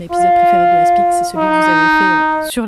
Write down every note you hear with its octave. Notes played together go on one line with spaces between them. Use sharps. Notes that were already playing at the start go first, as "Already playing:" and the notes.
F4
D#4